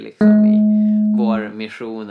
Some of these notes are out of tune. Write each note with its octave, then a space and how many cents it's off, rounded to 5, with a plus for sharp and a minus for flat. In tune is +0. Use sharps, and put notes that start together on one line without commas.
G#3 +35